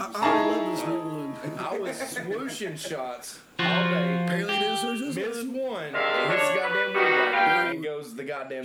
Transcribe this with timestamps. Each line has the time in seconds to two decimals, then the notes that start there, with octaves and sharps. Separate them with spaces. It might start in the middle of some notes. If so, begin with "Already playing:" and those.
0.21 D#4 E4 G#4 A5 A#5 C#6
3.59 F3 F4 F#4
4.49 G4
5.93 C3 D#3 G#3 D4 E5 F5
6.28 D4 C#5
6.63 B4
6.94 D#3 G3 B3 F#4
7.33 G2 B4 F5 G5